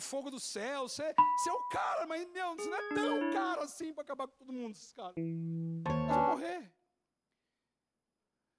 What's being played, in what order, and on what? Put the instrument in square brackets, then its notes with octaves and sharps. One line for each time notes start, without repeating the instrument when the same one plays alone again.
[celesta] B5
[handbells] G#4
G#6
D4
C#5
E4
F6
[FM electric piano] E3
[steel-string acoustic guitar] D#2 C#5 [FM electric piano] C5 A5 C#6
[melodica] C#4 D4 [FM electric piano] B4